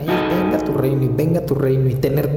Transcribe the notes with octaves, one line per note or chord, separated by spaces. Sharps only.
D#4 F#4 G#4 A4 D#5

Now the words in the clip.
es? Venga a tu reino y venga a tu reino y tener